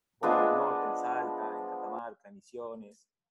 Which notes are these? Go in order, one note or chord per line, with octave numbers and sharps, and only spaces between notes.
F3 G#3 B3 D4